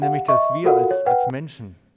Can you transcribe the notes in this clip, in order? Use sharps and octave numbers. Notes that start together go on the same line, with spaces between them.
G4 F5 F#5
D#5 E5 C#6
F4 F#4 A4 A#4 F5 F#5
C#5
B4 F#5 G5